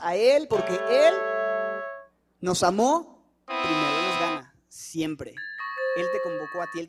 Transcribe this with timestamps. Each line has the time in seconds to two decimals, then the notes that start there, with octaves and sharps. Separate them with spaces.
0.51 G3 A3 C#5 E5 A#5
3.50 B3 C4 E4 D#6
5.37 G#6 A6
5.58 C#6 D#6 A#6
5.78 C5 A6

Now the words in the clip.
a Él porque Él nos amó primero. Él nos gana siempre. Él te convocó a ti, Él